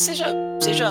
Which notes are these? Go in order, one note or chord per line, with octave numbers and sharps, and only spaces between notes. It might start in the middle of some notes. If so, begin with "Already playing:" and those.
Already playing: F3
F4 A#4 F5
D#3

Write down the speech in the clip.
seja, seja,